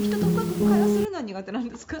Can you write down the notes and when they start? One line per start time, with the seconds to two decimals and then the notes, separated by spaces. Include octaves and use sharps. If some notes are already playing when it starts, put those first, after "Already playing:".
Already playing: G#3
0.21 F3
0.60 G#3